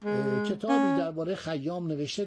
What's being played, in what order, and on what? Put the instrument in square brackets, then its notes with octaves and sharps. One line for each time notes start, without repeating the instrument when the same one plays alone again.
[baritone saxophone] G#3
C#4